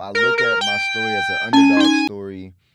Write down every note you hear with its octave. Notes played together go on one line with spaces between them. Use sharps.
A#4
A#4
G5
C#4 G#5
D#4 G5
G#5